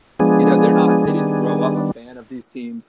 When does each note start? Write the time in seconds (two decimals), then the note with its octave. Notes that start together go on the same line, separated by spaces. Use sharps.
0.19 F3 G#3 B3 D4 G#4
1.05 D#3 G3 B3 D4